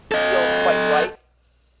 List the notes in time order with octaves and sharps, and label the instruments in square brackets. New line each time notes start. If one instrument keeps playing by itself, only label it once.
[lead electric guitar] A4 D#5